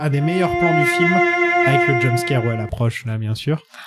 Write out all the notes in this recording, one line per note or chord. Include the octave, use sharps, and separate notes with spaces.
F4 F5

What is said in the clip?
un des meilleurs plans du film avec le jumpscare où elle approche là, bien sûr.